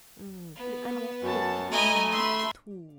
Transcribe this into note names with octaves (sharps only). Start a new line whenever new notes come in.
B3
F#2 F#4 A5
A3 D#5 G#5 A#5 B5
E5 B5 C6